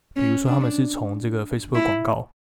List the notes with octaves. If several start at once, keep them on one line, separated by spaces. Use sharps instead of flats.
C#4
D4
E4